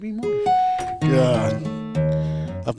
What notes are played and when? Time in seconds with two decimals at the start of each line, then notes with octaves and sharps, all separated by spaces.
0.23 G#4
0.46 F#5
1.01 D#3
1.34 A2
1.65 A3
1.95 D#2
2.48 F#2